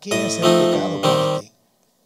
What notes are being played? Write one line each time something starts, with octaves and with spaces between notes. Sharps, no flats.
A2 D#5
F3 A3 C4 D#4
G2
D#3 G3 C4